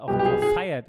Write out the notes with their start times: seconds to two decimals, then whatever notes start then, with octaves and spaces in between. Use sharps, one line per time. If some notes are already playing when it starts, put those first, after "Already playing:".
0.08 C2 B2 F#3 G4
0.19 G4
0.26 G#4
0.42 G#4